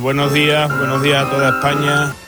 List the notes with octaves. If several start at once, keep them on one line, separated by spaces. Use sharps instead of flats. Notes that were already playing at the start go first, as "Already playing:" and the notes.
D#6
C3 E3 A3 C4 E6
E6
A#2 G3 C4 F6
E6
C#6
D6
D#3 G3 C4 D#6
F6
E6
D#6
C#3 E3 G3 E6
F6